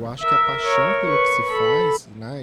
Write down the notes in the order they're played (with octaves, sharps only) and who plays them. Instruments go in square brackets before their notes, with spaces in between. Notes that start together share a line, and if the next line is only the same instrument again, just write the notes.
[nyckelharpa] A#4 E5
A#4 C#5
B4 C#6
A4 B5